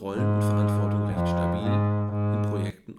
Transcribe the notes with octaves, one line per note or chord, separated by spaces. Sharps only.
G#2
F2
G#2
G#2